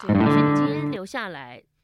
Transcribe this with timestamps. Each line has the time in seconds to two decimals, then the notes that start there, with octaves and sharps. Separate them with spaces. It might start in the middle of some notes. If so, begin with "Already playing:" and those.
0.09 G#2
0.15 G2
0.20 A2
0.26 D3